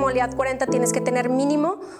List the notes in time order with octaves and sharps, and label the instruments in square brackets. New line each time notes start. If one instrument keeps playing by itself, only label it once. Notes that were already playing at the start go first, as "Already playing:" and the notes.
Already playing: [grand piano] C2 C3 G3 C4
E3 A3 E4 B4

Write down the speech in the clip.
modalidad 40 tienes que tener mínimo